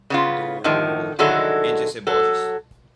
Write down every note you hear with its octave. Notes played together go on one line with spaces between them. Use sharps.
C#3 B3 F4
A2 D3 D#3 F3
D3 D#3 F#3 G#3 E4 A4
F#3 A4